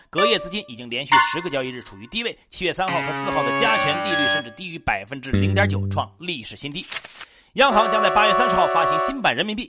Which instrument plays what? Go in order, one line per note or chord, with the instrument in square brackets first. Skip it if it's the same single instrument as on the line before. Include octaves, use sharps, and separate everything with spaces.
[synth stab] D5
A#5 C6 C#6 F#6 A6 C7
[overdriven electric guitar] C#3
[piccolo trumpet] C#5
[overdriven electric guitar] D4 G5
[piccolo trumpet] G#6
[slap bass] G2
[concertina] F#4 C#5 D5 E5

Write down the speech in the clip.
隔夜资金已经连续十个交易日处于低位。七月三号和四号的加权利率甚至低于百分之零点九，创历史新低。央行将在八月三十号发行新版人民币。